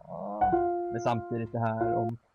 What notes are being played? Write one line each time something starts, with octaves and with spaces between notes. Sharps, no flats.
F#5
F4 F5
F4 F5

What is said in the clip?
ah. Men samtidigt det här om